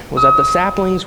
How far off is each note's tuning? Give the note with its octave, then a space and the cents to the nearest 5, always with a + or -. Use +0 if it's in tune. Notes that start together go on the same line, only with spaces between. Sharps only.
D#6 +40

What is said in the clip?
was that the saplings